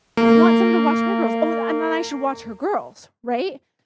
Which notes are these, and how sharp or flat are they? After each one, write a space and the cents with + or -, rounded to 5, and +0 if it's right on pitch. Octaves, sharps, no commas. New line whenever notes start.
A#3 -30